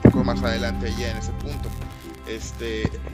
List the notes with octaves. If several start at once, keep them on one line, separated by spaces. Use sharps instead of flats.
E1 B1 G3 C#4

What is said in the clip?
poco más adelante allí en ese punto. Este,